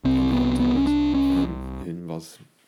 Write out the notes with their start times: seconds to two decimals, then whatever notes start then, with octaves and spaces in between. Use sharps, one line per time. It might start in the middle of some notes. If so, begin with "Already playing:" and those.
0.05 C2 C3 C4
0.32 B3
0.60 B3
0.77 C#4
0.87 D4
1.14 C#4